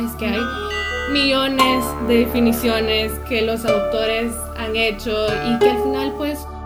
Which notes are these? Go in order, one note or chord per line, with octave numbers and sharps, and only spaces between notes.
A#3
C4 D#6 F#6 G6
G#4
B6 F7 F#7
B4
D2 C6
D5
D3
G#4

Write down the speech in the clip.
es que hay millones de definiciones que los autores han hecho y que al final pues